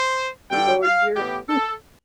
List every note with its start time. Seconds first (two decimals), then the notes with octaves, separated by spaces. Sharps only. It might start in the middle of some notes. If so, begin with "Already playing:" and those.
Already playing: C5
0.49 G2 D3 G3 G5
0.82 F5
1.15 A2 E3 B3 G4
1.49 A4